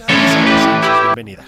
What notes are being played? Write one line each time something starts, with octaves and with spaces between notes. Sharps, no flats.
E3 A3 C#4 E4 A4 C#5
G4 B4
E4 G4